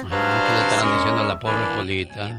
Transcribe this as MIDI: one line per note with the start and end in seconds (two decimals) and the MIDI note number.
0.11 0.78 54
0.11 0.78 55
0.11 0.78 62
0.11 0.78 71
0.11 0.78 72
0.11 0.78 77
0.82 1.28 56
0.82 1.28 61
0.82 1.28 70
1.46 1.82 52
1.46 1.82 58
1.46 1.82 62